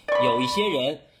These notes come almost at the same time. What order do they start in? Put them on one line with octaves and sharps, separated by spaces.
D5 C#6 B5